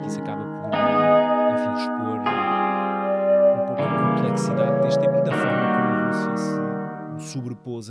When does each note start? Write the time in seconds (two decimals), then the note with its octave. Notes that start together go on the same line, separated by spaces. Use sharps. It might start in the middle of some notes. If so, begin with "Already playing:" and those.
Already playing: D#3 G#3 C#4
0.63 E5
0.73 B3 D#4 G#4 D#5
2.26 G3 C4 F4 G#4
3.02 D5
3.79 C#3 E3 G3 A#3
4.50 D5
4.55 C#5
5.31 D#3 G3 A#3 D#4 F#4